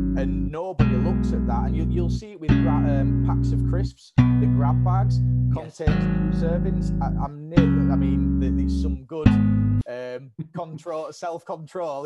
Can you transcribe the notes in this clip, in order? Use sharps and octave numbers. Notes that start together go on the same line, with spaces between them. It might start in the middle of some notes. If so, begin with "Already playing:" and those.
Already playing: G#1 G#2 F#3 C#4
B1 B2 G#3
B1 B2 G#3 C#4
B1 B2 B3
G#1 G#2 D#3 F#3
C#2 C#3 F#3 C#4
G#1 G#2 G#3 B3